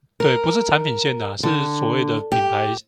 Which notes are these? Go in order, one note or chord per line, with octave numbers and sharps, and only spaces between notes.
A#4
D3
G4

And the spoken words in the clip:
对，不是产品线的、啊，是所谓的品牌